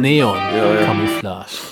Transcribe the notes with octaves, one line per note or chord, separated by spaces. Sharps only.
D#5
G4
F4
E3
G4
E3
D5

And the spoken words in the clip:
Neon, Ja, ja. Camouflage.